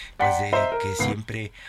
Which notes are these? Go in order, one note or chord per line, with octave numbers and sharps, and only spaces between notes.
D5 F#5 G5 A#5 C6 B6
C5 D#5 E5 A#5
A#4
G#1 C#2 B3 C7